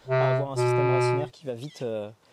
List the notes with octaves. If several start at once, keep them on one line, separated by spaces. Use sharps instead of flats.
C3
B2